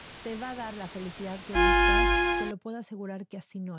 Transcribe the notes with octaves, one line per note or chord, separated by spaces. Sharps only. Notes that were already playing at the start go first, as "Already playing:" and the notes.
G1 F4 G#5